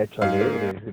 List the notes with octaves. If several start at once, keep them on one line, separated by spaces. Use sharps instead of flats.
G#2 F5
A#3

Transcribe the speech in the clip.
ha hecho alegre.